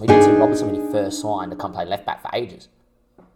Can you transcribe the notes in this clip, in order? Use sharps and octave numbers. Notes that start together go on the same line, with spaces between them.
D4 D#4 G#4